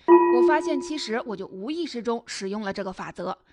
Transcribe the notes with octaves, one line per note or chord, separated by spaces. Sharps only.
F4 A5